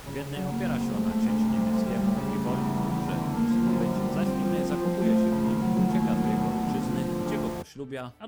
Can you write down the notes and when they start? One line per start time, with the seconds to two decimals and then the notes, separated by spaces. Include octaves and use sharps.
0.06 C#3
0.21 C#3
0.36 F#3
0.51 A#3
0.66 C4
0.81 G#2
0.96 A3
1.11 A3
1.26 D2
1.42 C3
1.56 G3
1.71 D2
1.86 G3
2.00 G3
2.16 C#3
2.31 G3
2.45 E2
2.61 E3
2.76 E2
2.91 E2
3.06 D3
3.21 D3
3.35 A#3
3.50 F3
3.67 F#2
3.80 F#2
3.96 G3
4.11 G3
4.26 C4
4.42 F3
4.57 C4
4.71 F3
4.86 F3
5.01 A3
5.16 F3
5.31 C#3
5.46 D#3
5.61 F#3
5.76 F#3
5.91 D#2
6.06 F#3
6.21 B2
6.36 E2
6.50 B2
6.65 D3
6.80 F3
6.96 F3
7.11 D3
7.26 D2